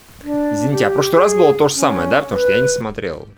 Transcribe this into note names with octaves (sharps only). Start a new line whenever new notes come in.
D4
G4
G#4
C#4
B4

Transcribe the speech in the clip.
Извините, а в прошлый раз было то же самое, да? Потому что я не смотрел.